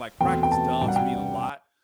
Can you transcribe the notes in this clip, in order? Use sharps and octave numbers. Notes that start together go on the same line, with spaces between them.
E2 B2 A3 C4 G5
G5
A5
C2 B2 G3 G5
F#5
G5